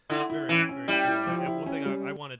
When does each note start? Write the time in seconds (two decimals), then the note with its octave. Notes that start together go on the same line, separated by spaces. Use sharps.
0.09 D3 E4
0.30 E4
0.49 E3 C#4
0.69 C#4
0.88 G3 E4
1.07 E4
1.27 F3
1.46 E4
1.66 C#4
1.85 G3